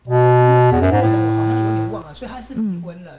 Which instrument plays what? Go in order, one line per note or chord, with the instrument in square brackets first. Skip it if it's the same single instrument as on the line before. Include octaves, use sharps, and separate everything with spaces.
[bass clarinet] B2
E2
F#2
G#2
A2